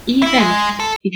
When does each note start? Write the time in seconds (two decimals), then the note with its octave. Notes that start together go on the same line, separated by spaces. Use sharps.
0.22 E4
0.38 G#3 G#4
0.80 A4